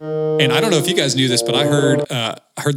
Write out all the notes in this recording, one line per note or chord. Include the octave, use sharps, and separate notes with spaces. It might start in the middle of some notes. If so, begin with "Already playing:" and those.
Already playing: D#3
F3
A#2
D3
D#3
D3